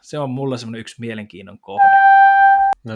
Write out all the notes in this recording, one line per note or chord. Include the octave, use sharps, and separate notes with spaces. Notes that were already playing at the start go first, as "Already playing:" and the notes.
G5